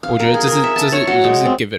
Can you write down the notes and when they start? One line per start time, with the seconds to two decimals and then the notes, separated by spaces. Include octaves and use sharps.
0.03 F5
0.20 A#4
0.34 G#4
0.47 A#4
0.64 E5
0.76 A5
0.92 C#5
1.07 F#4
1.24 G#3
1.45 C4